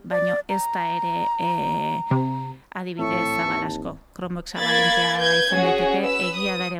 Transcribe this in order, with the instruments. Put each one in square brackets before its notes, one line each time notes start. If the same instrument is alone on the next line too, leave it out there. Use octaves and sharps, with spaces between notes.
[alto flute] D5
A#5
[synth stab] C3
[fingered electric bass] G#1 E3 C4 [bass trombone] A2 [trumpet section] E5 C#6 [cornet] A5
[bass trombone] D#2
[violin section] A#3 B5 G#6 A6
B4 G6 G#6
C#4 F#4 G#4
B4 E6
D#6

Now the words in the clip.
baino ez da ere e, adibide zabal asko. Kromoek zabalentea izan daiteke, egia da ere